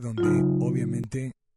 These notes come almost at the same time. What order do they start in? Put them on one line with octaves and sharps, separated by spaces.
F4 F#3 D#4 C#3